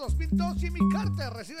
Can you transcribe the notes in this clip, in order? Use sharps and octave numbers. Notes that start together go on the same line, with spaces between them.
C#2
G3
C#2
G3 C#6
G2